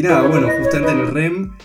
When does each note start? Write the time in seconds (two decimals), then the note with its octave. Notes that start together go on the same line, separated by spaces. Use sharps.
0.09 E4 B4
0.21 C#5
0.34 B4
0.46 D#5
0.64 C#5
0.83 D#4 B4